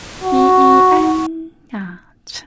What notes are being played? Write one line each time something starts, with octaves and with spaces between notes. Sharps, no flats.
F#4